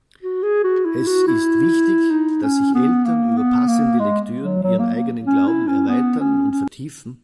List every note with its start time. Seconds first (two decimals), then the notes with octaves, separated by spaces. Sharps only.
0.23 F#4
0.43 G#4
0.64 F#4
0.85 E4
1.07 F#4
1.27 E4
2.11 D#4
2.43 C#4
2.74 B3
3.06 A#3
3.37 B3
3.69 A#3
3.99 G#3
4.42 F#3
4.63 F#3
4.79 A#3
4.95 A#3
5.25 C#4
5.47 E4
5.67 C#4
5.88 B3
6.20 C#4
6.51 C#4